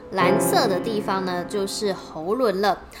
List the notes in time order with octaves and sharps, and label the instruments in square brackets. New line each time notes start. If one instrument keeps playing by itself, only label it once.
[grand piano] C3 E3 F3 G3 C4 C#4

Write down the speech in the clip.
蓝色的地方呢，就是喉轮了。